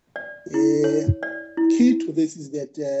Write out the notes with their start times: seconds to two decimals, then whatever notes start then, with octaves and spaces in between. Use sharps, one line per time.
0.16 D5
0.54 E4
0.84 C#5
1.23 D5
1.57 E4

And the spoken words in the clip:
key to this is that